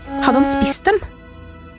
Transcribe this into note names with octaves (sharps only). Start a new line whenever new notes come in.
C#4